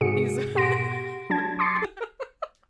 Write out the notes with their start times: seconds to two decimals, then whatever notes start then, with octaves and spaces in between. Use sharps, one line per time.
0.01 G#2 C3 F#4 G#4 C#7
0.55 B2 G4 F#5 C6 A#6 D7
1.30 F#3 D4 A5 G#6
1.59 C6 D6 A6 C7 C#7